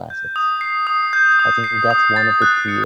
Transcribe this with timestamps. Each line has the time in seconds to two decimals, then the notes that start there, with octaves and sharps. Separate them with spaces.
0.10 G6
0.36 D#6
0.61 C7
0.87 D#6
1.13 G6
1.39 D#6
1.64 C7
1.91 D#6
2.16 A6
2.42 F#6
2.68 C#7